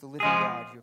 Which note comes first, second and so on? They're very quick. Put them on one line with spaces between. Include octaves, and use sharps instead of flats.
G#4 G#3 F3